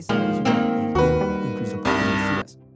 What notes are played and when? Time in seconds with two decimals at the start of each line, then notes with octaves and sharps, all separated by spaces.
0.09 D#2 F3 G#3 A#3
0.45 D#3 A#3 C4
0.95 D#2 F#4 B4
1.21 G3
1.85 C2 G2